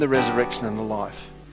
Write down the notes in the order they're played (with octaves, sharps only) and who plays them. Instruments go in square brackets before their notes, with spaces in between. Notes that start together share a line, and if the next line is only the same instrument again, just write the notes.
[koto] F#3 B3 D4 F#4 G4